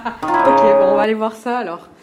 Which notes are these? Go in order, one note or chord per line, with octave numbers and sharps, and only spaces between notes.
D#3
F4
E4
D#4
C#3